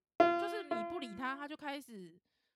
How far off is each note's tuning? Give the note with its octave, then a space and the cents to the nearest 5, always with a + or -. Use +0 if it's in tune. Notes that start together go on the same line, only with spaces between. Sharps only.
F4 -30
F4 -40